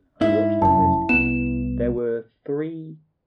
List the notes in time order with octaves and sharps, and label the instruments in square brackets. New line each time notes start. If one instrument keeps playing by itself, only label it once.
[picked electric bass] G#2 [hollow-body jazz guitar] E4
[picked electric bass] F1 F#2 [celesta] A5
[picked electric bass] C2 B3 [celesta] E7